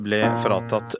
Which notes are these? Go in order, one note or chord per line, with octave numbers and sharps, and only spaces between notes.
A#2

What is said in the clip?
ble fratatt.